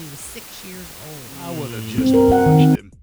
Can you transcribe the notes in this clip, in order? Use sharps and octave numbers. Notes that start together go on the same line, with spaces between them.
C4
A#4
F#5
D#3
C4